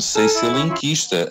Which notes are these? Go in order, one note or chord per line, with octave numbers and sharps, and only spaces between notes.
A4 G#5 A#5 F6
E4
C#4 C#5
E4 F4 C#6